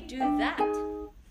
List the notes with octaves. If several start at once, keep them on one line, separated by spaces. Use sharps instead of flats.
D4 F#4 E5 G5
D#4 G#4 G#5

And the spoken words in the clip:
do that